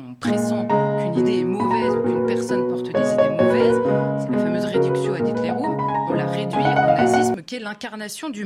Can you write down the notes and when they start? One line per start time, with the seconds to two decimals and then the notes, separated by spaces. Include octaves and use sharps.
0.25 A#2 G#3
0.70 C#3 G#3 A#5
1.15 B2 F#3
1.60 A#2 B5
1.63 F#3
1.71 A#5
1.82 B4
1.88 G#4
1.93 A#4
2.04 A#2 F#3 A#4
2.15 B4
2.25 A#4
2.49 B2 F#3 B4
2.94 B2 G#3 C#5
3.06 D#5
3.18 C#5
3.39 A#2 F#3 C#5
3.50 B4
3.60 A#4
3.69 B4
3.85 C#3 G#3
4.29 B2 G#3
4.74 C#3 F#3 A#4
4.88 B4
5.04 G#4
5.19 A#2 A#4
5.23 G#3
5.35 B4
5.49 F#5
5.64 C#3 G#3 A#5
5.79 B5
5.88 G#5
5.94 A#5
6.09 C#3 F3 G#3
6.53 G#3 G#5
6.56 C#3
6.65 F#5
6.76 F#5
6.82 D#5
6.88 F5
6.98 A#2 F#5
7.01 F#3
7.14 F#5